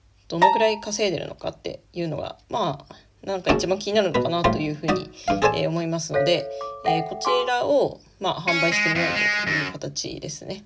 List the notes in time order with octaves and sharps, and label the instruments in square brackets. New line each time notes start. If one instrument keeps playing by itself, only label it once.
[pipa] A5 A#5
[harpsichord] D#2 G#2 C#4 F#4 A5
B2 B4
A2 G3 F4 C5
D#4 F#4 D5 D#5
G2 F5
G#4 A4 C5 D5 G#5 A5
[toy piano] A4 C5 C#5 E5 F5
D6
A4 E5 F#5 G5
F#4 G#4 B4 G#5 C6 D6
[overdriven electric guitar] C#4
G#3
F2
G#3
F#2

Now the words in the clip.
どのぐらい稼いでるのかっていうのがまあなんか一番気になるのかなというふうに、えー、思いますので、えー、こちらを、まあ、販売してみようという形ですね。